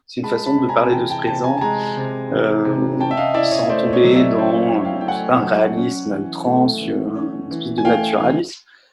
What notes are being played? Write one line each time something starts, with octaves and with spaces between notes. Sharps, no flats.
G#3 A5 B5
A5 B5
C3
G#5 A#5
E3 G5 A5
G5 A5
C3 G5 A5
G#5 A#5
A5
G#3 G#5 A#5
C3
E3
C3
C#4 G5 A5
E5
D#5 F5
E4 D5 E5
C#5 D#5
A3 C5 D5
D5
C#5 D#5
F#3
D5 E5
C#4 C5 D5
E4
F5 G5
G5
A3 F#5 G#5
F#3
C#4
E3
A3
E3
C#4
E3
G#5
A3 F5 G5
E3